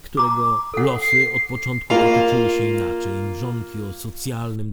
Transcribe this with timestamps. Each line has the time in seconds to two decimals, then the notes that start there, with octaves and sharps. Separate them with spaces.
0.17 A#5 D6
0.74 A4 F#5
1.02 C7
1.90 A#3 F4 F5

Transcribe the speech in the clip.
którego losy od początku potoczyły się inaczej. Mrzonki o socjalnym